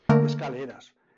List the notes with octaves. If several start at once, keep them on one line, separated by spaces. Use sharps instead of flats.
D3 A3 A#3 A#4